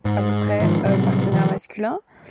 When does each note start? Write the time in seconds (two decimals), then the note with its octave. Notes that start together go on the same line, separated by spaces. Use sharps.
0.05 G#2
0.60 G#2 D#3 F3
0.85 A2 C3 F#3 G3
1.32 B2 D#3 F3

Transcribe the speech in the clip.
à peu près euh, partenaires masculins